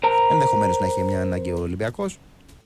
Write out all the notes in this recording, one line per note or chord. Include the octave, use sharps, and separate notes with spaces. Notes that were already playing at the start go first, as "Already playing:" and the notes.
A#4 C5 A#5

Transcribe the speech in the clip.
ενδεχομένως να έχει μια ανάγκη ο Ολυμπιακός.